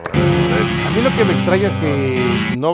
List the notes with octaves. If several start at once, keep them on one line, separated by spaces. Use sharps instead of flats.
D2 G2 C#3 F3
G#2
G2
A2
G#2
G2
F#2
G2 B2 G3 C4
F2 G#2 C3 E3 G3
A2